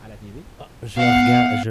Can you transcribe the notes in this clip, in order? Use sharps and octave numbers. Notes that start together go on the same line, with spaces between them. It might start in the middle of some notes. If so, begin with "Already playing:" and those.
B3 F5 F#5